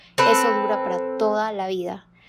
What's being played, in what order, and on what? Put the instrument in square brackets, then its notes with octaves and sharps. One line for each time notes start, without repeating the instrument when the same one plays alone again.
[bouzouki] C4 A4 B4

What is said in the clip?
eso dura para toda la vida.